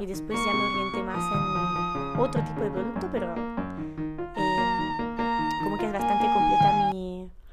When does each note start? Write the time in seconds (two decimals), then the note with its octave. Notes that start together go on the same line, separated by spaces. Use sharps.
0.13 D#3
0.34 A#3 C#6
0.54 C3
0.74 C3
0.94 A#3
1.14 F3 D#6
1.34 D#2
1.55 F3
1.76 F3
1.95 C#3
2.15 D#2
2.36 D#2
2.56 C#3
2.77 A#3
2.96 F#2
3.17 A#3
3.36 A#3
3.57 F#2
3.78 D#3
3.97 D#3
4.18 F4
4.37 D#3 A#5
4.58 A#3
4.78 D#3
4.99 A#3
5.18 A#3 A#5
5.39 D#3
5.60 D#3
5.79 F4
5.99 A#3 G#5
6.20 A#3
6.40 D#3
6.61 D#2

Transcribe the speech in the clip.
y después ya me orienté más en otro tipo de producto, pero em, como que es bastante completa mi,